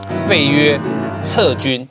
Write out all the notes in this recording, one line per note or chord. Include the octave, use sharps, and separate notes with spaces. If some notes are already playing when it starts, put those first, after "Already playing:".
Already playing: G2
D#3 F#3 B3 E4
A2
E3 G3 A#3
G#2
E3 A3 C#4 F#4
G2
D#3 F#3
G#2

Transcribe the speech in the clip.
废约、撤军。